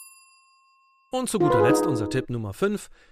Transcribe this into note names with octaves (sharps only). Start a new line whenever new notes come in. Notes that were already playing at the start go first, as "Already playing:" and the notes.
F4
B4
G#4
D#4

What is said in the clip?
Und zu guter Letzt unser Tipp Nummer 5.